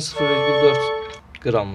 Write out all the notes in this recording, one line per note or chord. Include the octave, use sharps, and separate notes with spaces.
A4 D5 C#6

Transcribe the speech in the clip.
0,4 gram